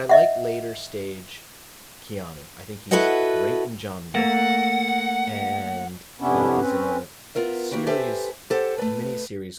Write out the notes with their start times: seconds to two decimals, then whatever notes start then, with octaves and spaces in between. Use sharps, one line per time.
0.09 D#5 E5 F#5
2.91 E4 F#4 A4 B4 D#5 F#5
4.15 A3 A#3 F#5
6.20 F2 C3 B3 C#4 D4 E4
6.60 C4 C#4 B4
7.35 B3 F4 A#4 E5
7.71 A#3 E4 F#4 G4 B4
7.87 G4 A4 B4 C5 E5 G#5
8.50 G4 A4 C5 F#5
8.78 A3 B4